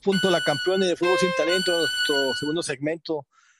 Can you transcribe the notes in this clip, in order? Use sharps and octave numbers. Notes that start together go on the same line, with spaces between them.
F#6
C5
F#6